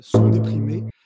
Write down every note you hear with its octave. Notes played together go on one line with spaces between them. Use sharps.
A2